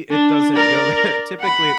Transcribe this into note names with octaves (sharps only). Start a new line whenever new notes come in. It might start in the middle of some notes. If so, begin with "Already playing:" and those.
D4
A#4 D5
F#5 B5